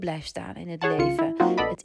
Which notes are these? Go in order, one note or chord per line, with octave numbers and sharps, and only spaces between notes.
G#4 C#5 F#5 A5
C2 C#3 F4 C#7
E4
F#3 A#3 C4 D#4 F4 F#4
A#1 B3 A4 D5 D#5 B5